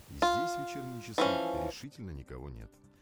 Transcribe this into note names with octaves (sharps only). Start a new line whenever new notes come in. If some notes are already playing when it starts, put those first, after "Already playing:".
F4
E3 F3 C#4